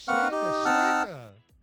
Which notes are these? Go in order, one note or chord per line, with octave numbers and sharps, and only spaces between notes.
A#3 C4 B4 F#5 C#6 F6
D#4 G4 D#5
C4 D#4 F#5 A5 E6 F6